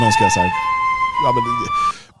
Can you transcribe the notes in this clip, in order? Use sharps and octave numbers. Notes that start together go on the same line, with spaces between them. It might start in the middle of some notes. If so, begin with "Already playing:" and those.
Already playing: A5
C6
B5
D6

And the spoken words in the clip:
någon ska så här, ja, men,